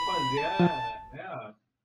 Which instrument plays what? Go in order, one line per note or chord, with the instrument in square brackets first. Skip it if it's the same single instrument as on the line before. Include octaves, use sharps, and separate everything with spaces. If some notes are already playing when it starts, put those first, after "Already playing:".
Already playing: [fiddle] B5
A5
[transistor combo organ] F3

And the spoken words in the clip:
fazer a, né, a-